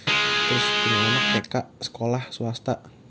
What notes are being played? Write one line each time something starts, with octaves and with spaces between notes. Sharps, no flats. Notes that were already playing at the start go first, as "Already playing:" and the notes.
G#3 F4